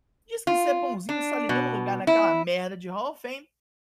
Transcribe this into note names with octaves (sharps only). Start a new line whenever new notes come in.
F4
D4
B2
E4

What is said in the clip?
diz que ser bonzinho só lhe deu um lugar naquela merda de Hall of Fame